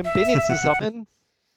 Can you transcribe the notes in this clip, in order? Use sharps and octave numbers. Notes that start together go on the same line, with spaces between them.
E5
F#5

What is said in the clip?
dem Benny zusammen